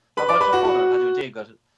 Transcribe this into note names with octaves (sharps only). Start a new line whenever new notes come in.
B4 B5
D5 D6
B4 B5
F#4 F#5
F#4 F#5